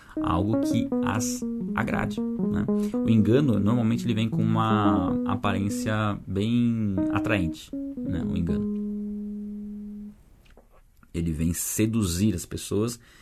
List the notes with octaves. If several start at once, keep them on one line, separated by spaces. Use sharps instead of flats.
D#4
C#4
D#4
C#4
B3
B3
A#3
F#3
G#3
G#3
A#3
F#3
G#3
G#3
B3
A#3
G#3
F#3
E3
G#3
D#4
C#4
B3
A#3
B3
D#4
C#4
B3
C#4
B3
G#3
G#3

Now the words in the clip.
algo que as agrade. Né? O engano normalmente ele vem com uma aparência bem atraente, né? o engano. Ele vem seduzir as pessoas